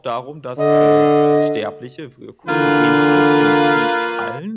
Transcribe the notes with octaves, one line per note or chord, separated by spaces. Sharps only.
D3 D#5
D3 E3 A#3 F4 B4